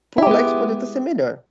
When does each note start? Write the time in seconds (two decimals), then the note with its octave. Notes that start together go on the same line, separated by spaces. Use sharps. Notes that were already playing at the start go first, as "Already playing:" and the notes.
0.18 E4
0.23 G4
0.27 G#3
0.31 B3